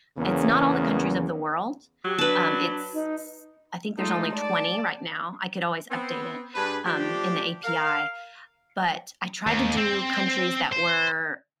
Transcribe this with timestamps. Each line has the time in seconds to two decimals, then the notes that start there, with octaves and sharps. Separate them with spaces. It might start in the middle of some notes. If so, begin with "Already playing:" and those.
0.18 E2 C#3 A#3 B3 C#4
2.05 F#3 G4
2.18 D4 B4 A5
2.93 D#4
3.98 G#3 A3 D#4 F4 A4
4.30 D5 A5
5.90 B3 C4
6.54 G2 D4 G#4 B4
6.85 F3 A3 D4 G4
7.64 A#4 F5
9.46 D#2
9.77 C4
10.72 C5